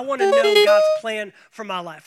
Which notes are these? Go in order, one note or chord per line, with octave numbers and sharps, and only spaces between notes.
G4
C#5
G#4
G#4
D#5